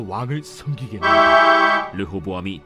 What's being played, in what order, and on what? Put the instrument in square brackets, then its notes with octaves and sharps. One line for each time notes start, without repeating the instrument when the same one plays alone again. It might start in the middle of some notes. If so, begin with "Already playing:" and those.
[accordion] G#3 E4 G4 E5 C#6 G6